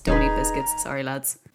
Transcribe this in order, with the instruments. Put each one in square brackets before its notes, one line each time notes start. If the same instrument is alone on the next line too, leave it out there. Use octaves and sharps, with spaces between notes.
[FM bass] D#1 [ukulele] D#4 G#4 B4 [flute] A#5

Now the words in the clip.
Don't eat biscuits. Sorry, lads.